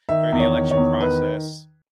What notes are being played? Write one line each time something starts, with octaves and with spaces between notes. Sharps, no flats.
D#3 E5
E2
C#5
D#3
C#5
E2
D#3 B4